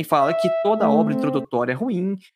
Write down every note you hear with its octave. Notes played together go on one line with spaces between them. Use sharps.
E5
A3
C4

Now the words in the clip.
E fala que toda a obra introdutória é ruim,